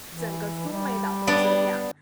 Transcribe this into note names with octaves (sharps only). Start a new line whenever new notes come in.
E3
G3
B3 D4 D5